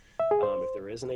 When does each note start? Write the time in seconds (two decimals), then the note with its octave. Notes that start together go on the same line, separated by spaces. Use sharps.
0.20 E5
0.31 G#4
0.43 C5